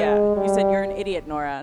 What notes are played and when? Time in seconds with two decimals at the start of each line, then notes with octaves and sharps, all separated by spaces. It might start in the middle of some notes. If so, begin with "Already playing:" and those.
Already playing: G#3
0.36 G3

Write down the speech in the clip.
Yeah, you said you're an idiot, Nora.